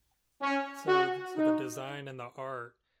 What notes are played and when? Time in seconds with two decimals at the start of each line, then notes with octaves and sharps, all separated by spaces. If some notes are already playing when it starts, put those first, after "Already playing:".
0.41 C#4
0.88 F#4
1.37 D#4